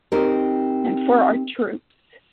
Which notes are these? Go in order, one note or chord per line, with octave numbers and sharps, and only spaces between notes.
C4 D#4 G4 A#4